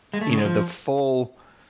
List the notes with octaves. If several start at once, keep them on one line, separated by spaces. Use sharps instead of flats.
G#3
A3
C#3
G#3
F3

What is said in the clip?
you know the full